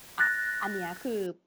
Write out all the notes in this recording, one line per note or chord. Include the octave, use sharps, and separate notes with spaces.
F#6 A6 A#6